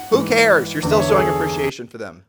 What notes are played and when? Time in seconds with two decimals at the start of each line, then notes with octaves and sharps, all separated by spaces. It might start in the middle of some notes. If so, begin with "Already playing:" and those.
Already playing: F#5
0.12 G#2 E3
0.83 E2 D3
0.91 E5
1.00 C#5
1.09 A4
1.18 G#4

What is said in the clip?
Who cares? cares? You're still showing appreciation for them.